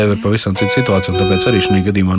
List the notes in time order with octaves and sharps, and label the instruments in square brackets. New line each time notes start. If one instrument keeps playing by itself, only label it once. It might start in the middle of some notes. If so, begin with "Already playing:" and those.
[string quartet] B4 F#5
[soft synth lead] F#4 [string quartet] D#6 G6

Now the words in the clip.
jau ir pavisam cita situācija. Tāpēc arī šajā gadījumā